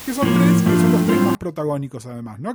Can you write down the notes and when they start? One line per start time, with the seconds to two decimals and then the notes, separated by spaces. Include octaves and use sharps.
0.22 A2 F3 A#3
0.66 G2 F3 A3 D4 F4
1.09 A2 G3 C4 F4